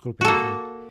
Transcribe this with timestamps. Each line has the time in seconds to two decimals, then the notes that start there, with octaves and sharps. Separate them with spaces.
0.21 F#4
0.25 A4
0.28 A#3